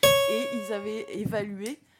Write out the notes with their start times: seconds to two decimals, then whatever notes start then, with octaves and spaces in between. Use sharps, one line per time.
0.03 C#5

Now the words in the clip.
et ils avaient évalué